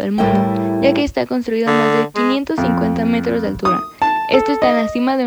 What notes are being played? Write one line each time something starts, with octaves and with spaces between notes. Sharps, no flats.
A2 G3 E4 A#4 E5 G5
D3
G#3
F2
D#6
A5
A4
D#5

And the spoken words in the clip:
el mundo, ya que está construido a más de 550 metros de altura. Esto está en la cima de